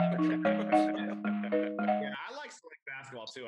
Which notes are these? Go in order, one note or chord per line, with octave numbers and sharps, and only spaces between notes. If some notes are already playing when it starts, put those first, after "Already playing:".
Already playing: F3 D#5 F#5
D#4
G#3 C#5 F5
D#4 D#5 F#5
G#3
G#3
D#4 B4 D#5
G#3
D#5 F#5